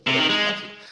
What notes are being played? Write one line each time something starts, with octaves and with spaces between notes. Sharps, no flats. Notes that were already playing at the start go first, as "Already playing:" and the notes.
C3
D#3
G#3